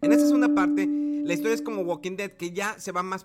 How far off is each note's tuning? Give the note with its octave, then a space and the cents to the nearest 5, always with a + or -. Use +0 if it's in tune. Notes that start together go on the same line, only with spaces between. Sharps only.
D4 +0 D5 +0